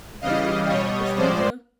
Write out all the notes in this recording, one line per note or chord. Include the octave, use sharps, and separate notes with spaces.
C#3 E3 G3 D#5 F5
B2 G3 C#5 D#5
A2 F3 G#3 C5 D5